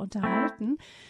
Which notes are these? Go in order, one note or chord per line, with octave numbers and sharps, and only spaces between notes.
A3 C4 E4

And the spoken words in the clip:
unterhalten.